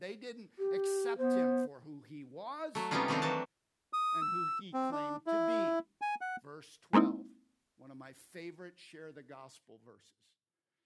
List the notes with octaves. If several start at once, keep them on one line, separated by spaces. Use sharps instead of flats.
G4
B3 C5
F#3 A3
C3 G3 B3 C#4 D#4 F4
D#3 F3 A3 C4 D4 D#4
E3 F#3 F#4 A5
D#6
E6
C4
D4
E4
G#5
F#5
G#3 A#3 C4 D#4 E4